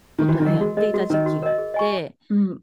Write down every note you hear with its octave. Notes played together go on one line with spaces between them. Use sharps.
D#3
E3 F#4
D#3
E3 A#4 D#5
G#3 F#4
G#3 A#4 D#5
G#3 F#4
D#3 A#4 D#5
F#4
A#4 D#5
G#4
D#5 G#5 C#6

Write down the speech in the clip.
ことをやっていた時期があって、うん。